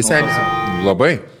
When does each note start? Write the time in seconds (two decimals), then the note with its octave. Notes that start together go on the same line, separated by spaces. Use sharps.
0.13 D2 A#2 E3 F4 G5 D#6 A#6